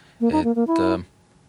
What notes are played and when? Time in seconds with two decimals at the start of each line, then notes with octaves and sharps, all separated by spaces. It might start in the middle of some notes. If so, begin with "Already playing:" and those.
0.21 A#3
0.32 D#4
0.44 A#3
0.56 A#3
0.67 E4